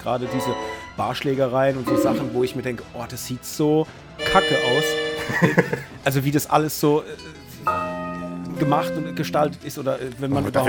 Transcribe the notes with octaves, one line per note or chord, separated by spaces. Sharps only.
F#3 C4 E4 A4 B5 B6
D4 D#4 F4 C5 C#5
D#3 D5 A6
F2 D#5 A5 D#6
C5